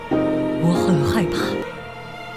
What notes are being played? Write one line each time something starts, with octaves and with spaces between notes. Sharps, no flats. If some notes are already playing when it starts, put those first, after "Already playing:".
C3 F3 G#3 D#4 G4
G2 F3 A#3 F4 G#4
G#2 G3 C4